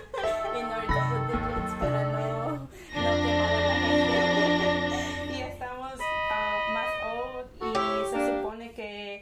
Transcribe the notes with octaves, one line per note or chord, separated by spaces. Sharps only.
D#3 A4 E5
F#2 C3 B5 A#6
G#1 D#2
F#3
C3 D4
F2 D4 A#6
D#5 B5
F#4 A4
C3 E4 G4 C#5
A#3 D4